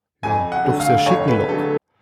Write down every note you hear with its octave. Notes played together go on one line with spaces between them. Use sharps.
F2 G#5
F#5
D3 F#3 A3
F5
F2 C#5
B4
D3 F#3 A3 A4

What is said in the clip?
ja, doch sehr schicken Lok?